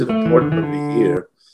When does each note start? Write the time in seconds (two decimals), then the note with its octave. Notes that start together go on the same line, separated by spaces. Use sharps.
0.09 A3
0.25 E3
0.41 D3
0.52 E3
0.63 D3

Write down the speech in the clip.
it important over here?